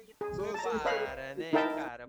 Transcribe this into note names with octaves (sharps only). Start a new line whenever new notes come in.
G#4
A5 A#5
B4 C#5 D#5 F5 B5
D#4 E4 A#4 E5 G5 A5